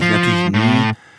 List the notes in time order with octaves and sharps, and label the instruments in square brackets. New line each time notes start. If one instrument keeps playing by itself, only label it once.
[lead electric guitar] F3
A2